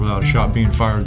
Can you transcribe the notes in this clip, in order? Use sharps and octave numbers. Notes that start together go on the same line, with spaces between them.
D3
F1
D2